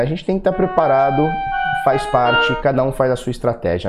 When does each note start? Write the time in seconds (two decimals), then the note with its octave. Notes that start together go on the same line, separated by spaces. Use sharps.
0.51 F#4
0.80 G5
1.52 F#5
1.91 G#4
2.25 D#4 A#4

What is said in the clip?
A gente tem que estar preparado, faz parte, cada um faz a sua estratégia.